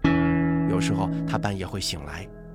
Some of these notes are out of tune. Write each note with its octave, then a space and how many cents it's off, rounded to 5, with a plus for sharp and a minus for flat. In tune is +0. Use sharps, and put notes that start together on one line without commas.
E3 -15 C#4 +25